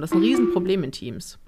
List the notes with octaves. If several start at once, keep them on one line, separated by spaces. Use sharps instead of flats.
E4
F4